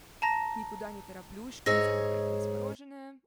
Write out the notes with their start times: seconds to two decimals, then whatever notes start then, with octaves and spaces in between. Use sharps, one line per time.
0.22 A5 A#5 A#6
1.66 G#2 G#4 C#5 D#5 E6 A#6